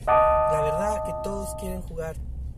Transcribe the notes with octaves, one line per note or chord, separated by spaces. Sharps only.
D#5 F#5 A5 D6 D#6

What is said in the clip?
la verdad que todos quieren jugar